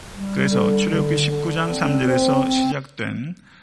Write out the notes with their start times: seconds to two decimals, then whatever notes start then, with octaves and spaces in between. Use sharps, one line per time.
0.12 G3
0.52 D3
0.90 D3
1.29 D3
1.68 C4
2.06 C4
2.46 C4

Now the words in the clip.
그래서 출애굽기 19장 3절에서 시작된